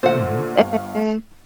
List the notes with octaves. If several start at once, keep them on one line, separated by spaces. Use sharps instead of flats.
A#2 D3 A3 C5 F#5
G1 G2 F5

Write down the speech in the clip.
Mhm. E,